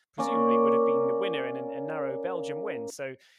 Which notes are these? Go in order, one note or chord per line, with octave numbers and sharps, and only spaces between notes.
A#3 C#4 A#4 D5